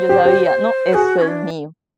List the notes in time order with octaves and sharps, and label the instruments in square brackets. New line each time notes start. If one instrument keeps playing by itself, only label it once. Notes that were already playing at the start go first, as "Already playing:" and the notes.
Already playing: [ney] C5
[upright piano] G4
G4
[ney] F#4 [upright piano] G#4
[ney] C#4
D4